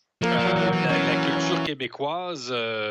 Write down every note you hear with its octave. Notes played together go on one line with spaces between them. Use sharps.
F3 A#3
F3
F#3
E3
F#3
E3
E3 C#4
C#4
C#4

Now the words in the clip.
la, la, culture québécoise